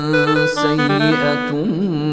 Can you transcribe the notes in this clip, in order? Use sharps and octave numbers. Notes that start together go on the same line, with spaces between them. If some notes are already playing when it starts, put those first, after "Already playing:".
B4
A4
B4
D4
B3
G3
A3
B3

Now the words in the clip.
سيئة